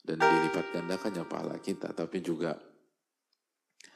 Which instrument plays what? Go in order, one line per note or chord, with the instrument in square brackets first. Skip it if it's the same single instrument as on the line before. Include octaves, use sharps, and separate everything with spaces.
[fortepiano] G4 A#4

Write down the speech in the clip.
dan dilipat gandakannya pahala kita, tapi juga